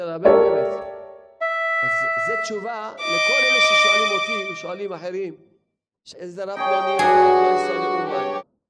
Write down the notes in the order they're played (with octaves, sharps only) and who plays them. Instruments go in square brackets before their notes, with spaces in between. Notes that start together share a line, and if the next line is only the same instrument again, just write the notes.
[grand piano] G4 A4 A#4 C#5 D5 E5
[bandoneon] E5
[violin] D#5 D6
[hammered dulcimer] D#4 G#4 C#5 [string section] G5
[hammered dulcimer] G2 F#3 D4 [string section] F#4 [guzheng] G#4
[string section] G4 C#5